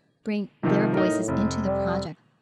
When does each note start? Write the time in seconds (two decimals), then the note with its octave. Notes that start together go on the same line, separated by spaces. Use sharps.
0.63 C3 D#3 F3
0.93 A2 D#4 A#4
1.28 F1
1.65 G3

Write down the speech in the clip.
bring their voices into the project.